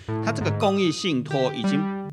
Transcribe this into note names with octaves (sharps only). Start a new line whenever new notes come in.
A2
G#2
D#6
G4
G3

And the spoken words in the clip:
他这个公益信托已经